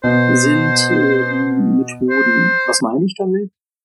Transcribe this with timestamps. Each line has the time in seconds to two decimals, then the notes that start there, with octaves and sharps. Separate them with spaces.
0.04 B2 C5
2.10 C5